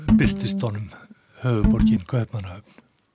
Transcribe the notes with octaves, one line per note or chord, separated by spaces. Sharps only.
A3
G3
A3
A3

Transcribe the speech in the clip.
byrtist honum höfuborgin Kaupmannahöfn.